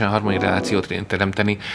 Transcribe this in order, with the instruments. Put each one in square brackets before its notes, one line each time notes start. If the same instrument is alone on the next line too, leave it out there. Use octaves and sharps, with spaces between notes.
[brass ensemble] G#1 F#2 E3 B3 F#4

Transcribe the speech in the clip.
olyan harmoniai relációt teremteni,